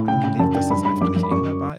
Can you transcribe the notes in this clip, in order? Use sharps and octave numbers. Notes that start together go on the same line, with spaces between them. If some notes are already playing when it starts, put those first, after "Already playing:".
Already playing: A2
C#3 G5
C#3 G5
F#2 A5
D4 G5
G2 B5
G2 B5
F#2 D6
F#2
B5
F#2 C#6